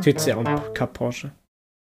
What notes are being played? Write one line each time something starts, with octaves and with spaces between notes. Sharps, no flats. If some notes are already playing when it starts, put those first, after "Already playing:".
Already playing: F4
A2 D#3
D3 A3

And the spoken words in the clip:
TCR und Cup Porsche.